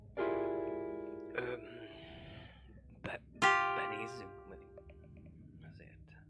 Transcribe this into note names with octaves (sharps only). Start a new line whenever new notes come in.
E4 F4 G4 G#4 A#4 D5
F4 G4